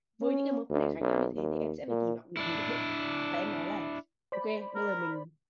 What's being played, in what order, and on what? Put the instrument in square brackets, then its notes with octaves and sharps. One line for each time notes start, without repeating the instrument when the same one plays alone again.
[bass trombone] C#4
D2
B1
D#2
A#2
[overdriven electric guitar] D4 E4
[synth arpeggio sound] C5 D5 B5
[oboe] A#4